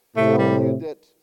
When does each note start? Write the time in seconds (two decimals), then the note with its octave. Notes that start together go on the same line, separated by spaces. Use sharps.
0.16 A2 C3 A3
0.38 G3